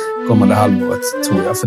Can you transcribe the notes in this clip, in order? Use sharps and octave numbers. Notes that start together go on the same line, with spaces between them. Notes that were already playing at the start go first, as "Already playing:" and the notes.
Already playing: A4
B3
D5
C5
D5
B4
B4
B4
D4 C5
D5
C5
G4
F#4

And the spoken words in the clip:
kommande halvåret tror jag, för